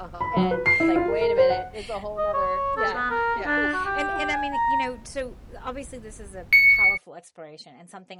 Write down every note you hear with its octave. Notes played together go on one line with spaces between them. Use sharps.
B5
F#3
B4
C7
E4
F4
A#4
A#4
C5
F#5
D#5
C#5
A4
B3
A#4
D4
F#4
G4
G#5
A#5
C#7